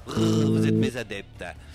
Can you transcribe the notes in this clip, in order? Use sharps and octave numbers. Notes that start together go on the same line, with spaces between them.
A2 E3 A3